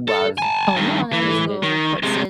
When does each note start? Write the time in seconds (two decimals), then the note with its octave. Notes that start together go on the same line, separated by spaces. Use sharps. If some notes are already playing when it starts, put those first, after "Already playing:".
0.08 A4
0.38 G#5 A5
0.76 G2 D#3
1.13 E3
1.63 D#3
2.03 C3 G#3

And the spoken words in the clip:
base. Ou não, né, amigo? Mas, Pode ser